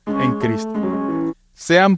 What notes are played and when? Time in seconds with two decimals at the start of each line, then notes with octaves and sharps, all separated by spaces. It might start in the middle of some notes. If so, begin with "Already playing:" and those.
0.07 G#3 D4
0.11 C#4
0.41 A3
0.74 G#3 D4
0.79 F#3 C#4
0.92 G#3
1.08 E3